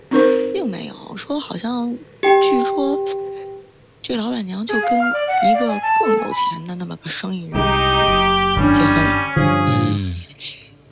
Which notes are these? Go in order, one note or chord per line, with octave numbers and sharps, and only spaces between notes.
C4 D#4 A#4 C5
G4 G5
G#4
F5
F6
D5
F#5
F5
D5
G#5
A5
A4
G#5
B5
C2 G#3 D#4 G4
F#1
G1 E3 G3 C#4 D4
G2 D3 F3 G#4